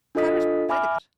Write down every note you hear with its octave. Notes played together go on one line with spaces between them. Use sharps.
D4 F4 A4 D#5 D#6 B6
E5 G#5 B5 D6 F6